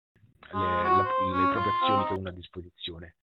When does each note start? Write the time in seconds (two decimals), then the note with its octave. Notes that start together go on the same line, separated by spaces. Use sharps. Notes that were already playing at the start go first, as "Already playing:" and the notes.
0.54 G#3
0.84 F#4
1.04 C5
1.32 C#4
1.55 F4
1.82 C4
1.97 D#4